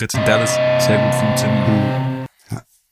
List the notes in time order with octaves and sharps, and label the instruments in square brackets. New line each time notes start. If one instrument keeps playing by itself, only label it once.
[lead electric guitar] C3 D#5